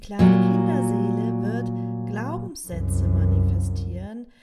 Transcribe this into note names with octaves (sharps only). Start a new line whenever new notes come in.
A#2 F#3 G3
C2 F#2